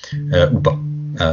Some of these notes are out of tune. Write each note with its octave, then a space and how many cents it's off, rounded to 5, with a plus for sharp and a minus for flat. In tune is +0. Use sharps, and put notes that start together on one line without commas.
D3 -20
D3 +20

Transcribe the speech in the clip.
euh, ou pas?